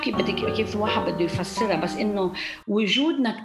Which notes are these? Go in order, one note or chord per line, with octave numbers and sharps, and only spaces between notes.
D#2 F#3 G#3 C#6 G7
G2 A4 C5 D5
F4 A4 B4 D5 A#5 C#6
G3
G3 A#4 B5
D#4 F4 G5